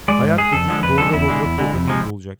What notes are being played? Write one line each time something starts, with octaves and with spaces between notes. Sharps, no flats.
G#3 D5
G#2
G#3 G#4
F2 A4
D3 F3 G#3
F2 B4
D3 F3 G#3 A4
E2 E4
D3 G#3
E2
D3 G#3
F2
C3 F3 G#3